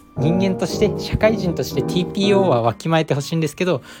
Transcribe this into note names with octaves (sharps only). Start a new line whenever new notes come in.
B1 A#2 A#3
F#2 D#3 G#3
E1 D#2 D#3 F#3
D#2 C#3 E3
B2 F#3 B3 D#4 F#4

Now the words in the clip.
人間として社会人として TPO はわきまえてほしいんですけど